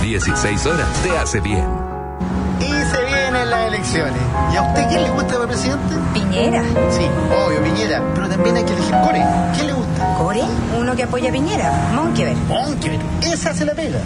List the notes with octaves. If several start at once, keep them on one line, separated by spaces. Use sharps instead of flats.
F6
C#3 D#6 F#6
C#2 D#6 F#6
C#2 C#6 F6
F#3
C#3
C#2
C#2 F6 G#6
D#6 F#6
F#3 F6 G#6
D#6 F#6
F#3 C#6 F6
C3
C3 G#5 C6
F5 G#5
A#3 C#5 F5
C5 D#5
F#3
C3
C3
A#3
F3 C5 D#5
C#5
D#4
C5 D#5
G#2 C#5
C4
F3 C5
C#5
D#4
D#5 F#5
G#2 F5 G#5
C4
G#3 F#5 A#5
A#2
A#2
D#4
G#3 F5 G#5
A#2
A#2
D#4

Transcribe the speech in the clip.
16 horas te hace bien. Elecciones. ¿Y a usted quién le gusta para presidente? Piñera. Sí, obvio, Piñera. Pero también hay que elegir Core. ¿Quién le gusta? ¿Core? Uno que apoya a Piñera. Monkever. Monkever. Esa se la pega.